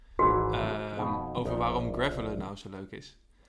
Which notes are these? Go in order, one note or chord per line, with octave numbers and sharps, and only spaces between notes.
G#1 G#2 E3 F#4
F5
F2 B2 D#4
A#1 D#4 A#4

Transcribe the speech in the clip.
Hm. Ehm, over waarom gravelen nou zo leuk is.